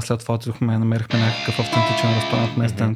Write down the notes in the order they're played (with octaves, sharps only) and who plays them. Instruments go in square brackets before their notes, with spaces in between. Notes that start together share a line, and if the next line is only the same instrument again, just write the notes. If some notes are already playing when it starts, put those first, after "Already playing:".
[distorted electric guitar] C2
C#2 F5
[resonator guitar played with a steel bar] E4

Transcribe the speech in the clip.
След това отидохме, намерихме някакъв автентичен ресторант местен, Мгм.